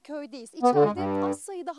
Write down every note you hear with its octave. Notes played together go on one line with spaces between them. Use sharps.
B3
D3
G#3
G2